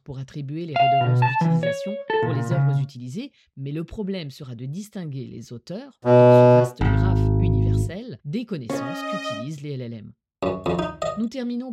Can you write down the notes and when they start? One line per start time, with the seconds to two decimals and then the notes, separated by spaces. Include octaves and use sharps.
0.76 F5
1.01 B2
1.22 A5
1.41 E3
1.63 C#5
2.10 A4
2.22 A#2
2.34 A#2
2.51 C#3
6.05 B2
6.81 G#1
8.70 C#4 D#5
10.43 F#2
10.66 F2
10.79 D#4
11.02 D#5